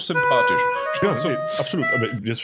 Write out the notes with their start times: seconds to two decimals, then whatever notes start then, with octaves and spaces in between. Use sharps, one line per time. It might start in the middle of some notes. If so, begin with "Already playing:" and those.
0.14 B4
0.75 C#5
0.85 D#5
0.95 C#5
1.06 D#5
1.81 E5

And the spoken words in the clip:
sympathisch. ja, nee, absolut. Aber jetzt